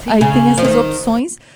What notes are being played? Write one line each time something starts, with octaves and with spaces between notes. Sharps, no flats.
C#3
F3
D#3